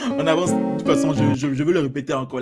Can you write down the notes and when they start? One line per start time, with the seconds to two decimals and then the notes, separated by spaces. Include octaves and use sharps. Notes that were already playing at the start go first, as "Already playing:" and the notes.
0.10 C#4
0.46 D#3 F#3 A3 C4
0.85 C#4 E4 D5
1.15 A2 C3 G3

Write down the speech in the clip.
On avance. De toute façon, je, je, veux le répéter encore.